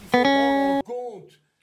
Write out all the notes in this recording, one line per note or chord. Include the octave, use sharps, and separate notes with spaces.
B3
C#4